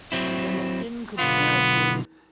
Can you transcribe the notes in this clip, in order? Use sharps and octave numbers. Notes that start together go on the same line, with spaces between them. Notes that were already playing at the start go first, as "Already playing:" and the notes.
F#3 C4 E4
B1 D3 B3 F4